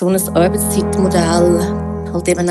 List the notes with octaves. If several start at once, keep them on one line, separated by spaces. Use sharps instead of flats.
E2 G#3